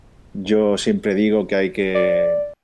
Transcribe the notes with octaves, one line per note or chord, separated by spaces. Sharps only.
D5